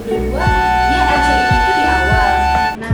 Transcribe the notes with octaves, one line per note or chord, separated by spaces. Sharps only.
F#5 A5